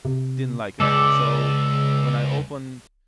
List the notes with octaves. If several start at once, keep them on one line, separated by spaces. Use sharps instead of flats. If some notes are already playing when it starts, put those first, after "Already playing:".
C3
C#2 G#3 A4 D5